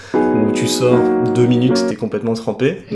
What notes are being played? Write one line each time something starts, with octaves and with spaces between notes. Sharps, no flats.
F#3 B3 D#4 G#4
F#3 A#3 D#4 F#4
F#3 A#3 C#4